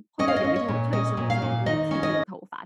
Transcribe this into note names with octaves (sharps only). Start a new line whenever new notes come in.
C#4 D#5
F5
D#5
C#4
C#5
A#2
C#4 D#5
A#2
F5
A#2
D#3 D#5
C#4
D#5